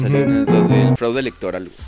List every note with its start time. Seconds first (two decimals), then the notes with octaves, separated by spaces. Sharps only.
0.14 G#4 C#5
0.27 C#4
0.47 F3 A3 B3 G#4
0.69 C3 B3 A#4